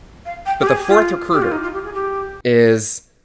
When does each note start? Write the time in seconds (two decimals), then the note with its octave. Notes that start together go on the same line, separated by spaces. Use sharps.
0.26 F5
0.46 G5
0.61 G4
0.67 G#4
0.88 F4
1.33 G4
1.42 F4
1.52 D#4
1.63 F4
1.74 G4
1.85 G#4
1.94 G4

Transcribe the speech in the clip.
But the fourth recruiter is,